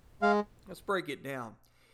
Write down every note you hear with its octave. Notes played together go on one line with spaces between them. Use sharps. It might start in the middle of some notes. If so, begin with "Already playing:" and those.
G#3 F5